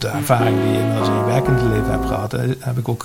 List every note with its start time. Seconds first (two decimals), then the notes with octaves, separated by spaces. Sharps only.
0.13 D3
0.39 E3 F#3 C#4
1.00 F#3 G#3 A#3
1.45 A1 F#4 F#5
1.76 C3